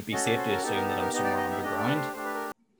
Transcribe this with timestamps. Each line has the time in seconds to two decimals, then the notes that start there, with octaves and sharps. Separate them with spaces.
0.12 C#4 F#4 A4 D#5
0.25 D5
0.37 C5
0.51 A#4
0.62 B3 D#4 G4 A4
0.75 A#4
0.88 A4
1.00 A#4
1.13 B3 D#4 G4 D#5
1.25 D5
1.37 D#5
1.51 E5
1.62 A3 D4 G4 D#5
1.79 D5
1.88 B4
1.96 C5
2.13 A3 D4 G4 C5
2.24 B4
2.35 A#4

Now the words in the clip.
it be safe to assume that I'm somewhere underground?